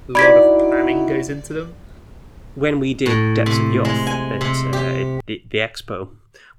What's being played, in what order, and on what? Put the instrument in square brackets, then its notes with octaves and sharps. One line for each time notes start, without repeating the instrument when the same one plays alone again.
[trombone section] D#4 E4 F#4 [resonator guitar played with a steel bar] D5 [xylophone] B5 G#6 B6
[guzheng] A2
C3
G#3
G#5
C3
G4